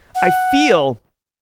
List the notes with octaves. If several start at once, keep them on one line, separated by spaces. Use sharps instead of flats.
F#5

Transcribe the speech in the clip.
I feel